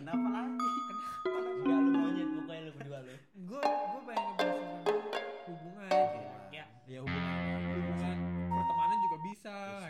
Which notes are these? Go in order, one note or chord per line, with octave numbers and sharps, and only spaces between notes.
B3
D#6
F#4
C#4
D#4
D4 G#5
E5 A#5
D4 C5 F5
A3 G#4
A#4 C#5 F5
F#3 D4 F#4
F2
A#5